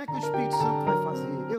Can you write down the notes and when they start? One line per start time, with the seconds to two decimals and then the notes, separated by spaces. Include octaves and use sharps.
0.08 D3 A#5
0.15 A5
0.22 A#4 A#5
0.33 D3 G4 G5
0.53 A#5
0.60 D3 A4 A5
0.87 F#3 A#4 A#5
1.12 C4